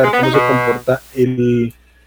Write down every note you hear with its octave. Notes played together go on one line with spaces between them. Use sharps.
G#3
B3
D#4
B2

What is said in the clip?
ver cómo se comporta el,